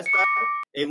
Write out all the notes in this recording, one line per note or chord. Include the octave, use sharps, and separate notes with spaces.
C#7
D6
A#6